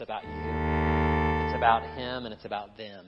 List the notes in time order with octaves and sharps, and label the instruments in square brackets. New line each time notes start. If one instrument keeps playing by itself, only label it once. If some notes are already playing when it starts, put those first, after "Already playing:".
[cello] D#2 A4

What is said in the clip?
about you? It's about Him and it's about them.